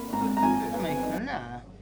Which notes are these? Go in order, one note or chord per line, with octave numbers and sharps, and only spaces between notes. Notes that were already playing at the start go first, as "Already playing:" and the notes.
Already playing: A#3 B5
G#2 A#5
A#5
F3 G#5
B3
G#5
D#4